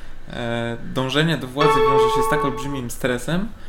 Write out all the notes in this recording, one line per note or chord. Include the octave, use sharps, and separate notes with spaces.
A4 A5 C#6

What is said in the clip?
e, dążenie do władzy wiąże się z tak olbrzymim stresem,